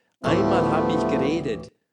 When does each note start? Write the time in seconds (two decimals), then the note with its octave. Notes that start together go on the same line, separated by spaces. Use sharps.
0.24 A1 D2 F3 G3 A3 B3 E4